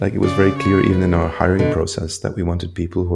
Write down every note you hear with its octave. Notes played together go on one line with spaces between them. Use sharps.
C#3 D5
C#5
B4
B2 D3